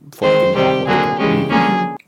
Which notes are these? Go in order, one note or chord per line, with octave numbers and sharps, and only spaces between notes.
D#3 G#3 C4 C5
C3 D#3 G3 C4 G4
D3 F#3 A#3 G#4
C#3 E3 G#3 C#4 G4
D3 F3 A#3 C#4 G#4